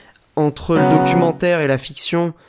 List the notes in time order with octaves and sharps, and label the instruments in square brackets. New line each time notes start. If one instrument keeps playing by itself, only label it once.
[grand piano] C#3 F#3 B3 F#4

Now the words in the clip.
entre le documentaire et la fiction,